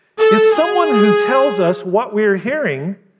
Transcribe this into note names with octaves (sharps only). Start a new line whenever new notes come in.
A4
G#4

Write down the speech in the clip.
is someone who tells us what we're hearing